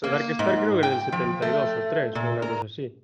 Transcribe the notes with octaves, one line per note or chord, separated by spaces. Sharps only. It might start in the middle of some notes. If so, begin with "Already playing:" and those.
A#3
G#2
G5
F3
A3
A#2
A#4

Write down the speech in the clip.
Dark Star creo que es del 72 o 3 o una cosa así.